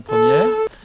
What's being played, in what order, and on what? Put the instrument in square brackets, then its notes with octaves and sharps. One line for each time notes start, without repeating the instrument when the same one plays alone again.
[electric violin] A4